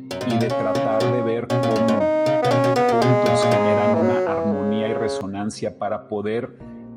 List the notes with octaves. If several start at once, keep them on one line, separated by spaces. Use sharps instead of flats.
F#2
G#2
A#2
B2
C#3 C#4
C#3 E3
B2 D#3
B2 C#4
A#2
G#2
F#2
G#2
D#4
C#3
C#3 B3
B2 D#3 C#4
B2 D#3
C#3 B3
C#3
A#3
B2 G#3
A#2
A#2
G#2
E3
F#3
E3
C#3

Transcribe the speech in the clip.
y de tratar de ver cómo juntos generan una armonía y resonancia para poder